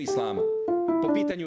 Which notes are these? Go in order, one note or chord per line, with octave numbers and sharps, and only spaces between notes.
G4
A4
F4
E4
D4